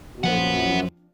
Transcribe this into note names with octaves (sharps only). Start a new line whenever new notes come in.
A#1 F#2 F3 B4 C5 F#5